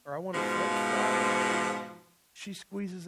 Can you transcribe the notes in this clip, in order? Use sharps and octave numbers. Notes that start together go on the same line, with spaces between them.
G#2 B2 F3